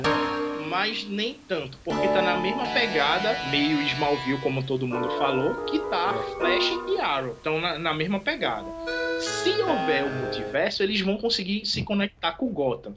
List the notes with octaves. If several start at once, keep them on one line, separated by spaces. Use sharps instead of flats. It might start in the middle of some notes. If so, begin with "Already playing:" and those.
C4 D4 A#4 C#5 D#5
D2 D4 E5 G#5 B5 D#6
E4 B4 D#5 F#5
D4 F4 A4 B4
A#4 E5
G#4
B4
G4 C#6
B3 F4 A#4 D#5
E4
B4
A2 G#4
D#3 C4
G#2 C3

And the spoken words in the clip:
né? Mas nem tanto, porque tá na mesma pegada, meio Smallville, como todo mundo falou, que tá É. Flash e Arrow. Estão na, na mesma pegada. Se houver o multiverso, eles vão conseguir se conectar com o Gotham.